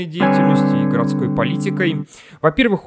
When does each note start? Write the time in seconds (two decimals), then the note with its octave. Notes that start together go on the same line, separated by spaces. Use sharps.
0.20 D3 G3 C4 B4 C#5 G#5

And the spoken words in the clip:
общественной деятельностью и городской политикой. Во-первых,